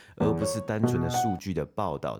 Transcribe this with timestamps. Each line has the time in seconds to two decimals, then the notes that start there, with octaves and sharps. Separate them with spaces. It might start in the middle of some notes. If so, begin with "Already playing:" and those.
0.21 E2
0.42 C#5
0.83 B2
1.14 F#5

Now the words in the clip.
而不是单纯的数据的报道。